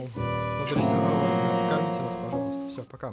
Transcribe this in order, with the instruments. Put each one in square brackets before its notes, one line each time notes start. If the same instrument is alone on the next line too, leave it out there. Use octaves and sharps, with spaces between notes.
[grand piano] D#1 [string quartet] B4 D5
[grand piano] A2 C3 C#4 [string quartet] F3 F#3 A#3
[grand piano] C#4